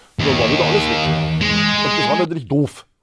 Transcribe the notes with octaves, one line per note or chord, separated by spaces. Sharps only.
D#2
G#3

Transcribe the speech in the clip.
dann war wieder alles weg. Und das war natürlich doof.